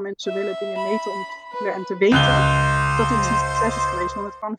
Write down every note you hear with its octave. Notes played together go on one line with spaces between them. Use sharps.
E5
B5
B4
C#2 C5 F#6 G7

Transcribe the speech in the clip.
mensen willen dingen meten om te voelen en te weten of dat iets een succes is geweest. Want het kan